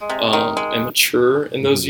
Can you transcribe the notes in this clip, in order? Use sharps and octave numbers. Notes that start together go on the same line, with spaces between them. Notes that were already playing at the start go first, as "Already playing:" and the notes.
Already playing: G#3
C3
D#3
G#3